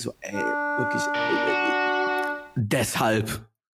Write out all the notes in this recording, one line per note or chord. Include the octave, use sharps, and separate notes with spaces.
D4
A#4 D5
F#4